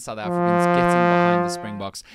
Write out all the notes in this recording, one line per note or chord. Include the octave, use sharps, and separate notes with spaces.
F3